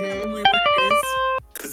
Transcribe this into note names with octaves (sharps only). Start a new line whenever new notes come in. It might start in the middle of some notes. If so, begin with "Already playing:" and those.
Already playing: D5
G5
F5
D5
C5
D5
C5